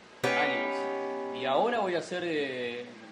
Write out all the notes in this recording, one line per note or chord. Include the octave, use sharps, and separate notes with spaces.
B3 C#4 D#4 G4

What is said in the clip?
años. Y ahora voy a hacer eh,